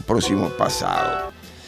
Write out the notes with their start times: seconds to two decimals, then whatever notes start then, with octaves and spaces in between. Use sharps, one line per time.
0.22 F#4 B4 C5 C6
0.67 A4 G#5 D6
0.96 G3 F#4 E5 G#5 C#6